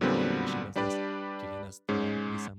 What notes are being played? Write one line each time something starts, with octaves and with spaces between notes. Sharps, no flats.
A#2 D3 F#3 G3 B3 C4
G3 D4 G4 B4 D5
G#2 G#3 C#4